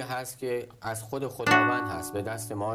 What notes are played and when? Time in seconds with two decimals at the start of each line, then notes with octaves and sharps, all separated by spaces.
1.46 D4 F#4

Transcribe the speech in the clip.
هست که از خود خداوند هست. به دست ما